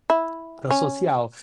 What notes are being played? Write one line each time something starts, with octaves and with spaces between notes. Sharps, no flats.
E4
C#4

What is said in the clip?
para social.